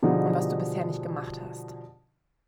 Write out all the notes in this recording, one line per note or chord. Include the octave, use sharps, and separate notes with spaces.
B2 D3 F3 G3 D#4 G#4